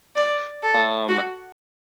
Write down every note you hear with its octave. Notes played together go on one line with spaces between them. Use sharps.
D5
A4
F#4